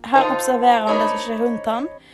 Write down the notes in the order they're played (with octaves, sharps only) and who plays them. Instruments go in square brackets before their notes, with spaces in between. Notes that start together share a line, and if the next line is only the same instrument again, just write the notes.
[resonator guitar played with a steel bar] D3 D#4 F4 [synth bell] C5 A5
[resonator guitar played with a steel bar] D4 D#4 A#4 [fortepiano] C#5 D#5 B5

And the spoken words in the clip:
Her observerer han det som skjer rundt han,